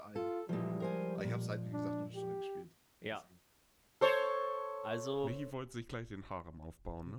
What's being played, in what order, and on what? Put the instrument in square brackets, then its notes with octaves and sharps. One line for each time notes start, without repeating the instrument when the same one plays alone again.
[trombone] F4 [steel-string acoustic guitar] A4
[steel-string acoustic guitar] A#2 E3 [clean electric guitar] F3 G#3 [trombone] G3
[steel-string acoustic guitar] A#4 C5 G#5
A#2
[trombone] D4
G4
[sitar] A4 C5 C#5